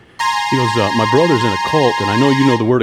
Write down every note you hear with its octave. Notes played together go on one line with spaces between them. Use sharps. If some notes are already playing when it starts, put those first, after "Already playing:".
G#5 A#5 C6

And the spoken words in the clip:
He goes, uh, My brother's in a cult, and I know you know the Word